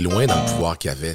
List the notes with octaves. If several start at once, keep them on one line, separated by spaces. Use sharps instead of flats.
C5 D#5
A#2 F3 G#3 C#4 D#5 F#5